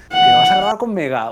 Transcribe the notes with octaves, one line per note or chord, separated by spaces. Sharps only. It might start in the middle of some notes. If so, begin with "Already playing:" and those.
F#5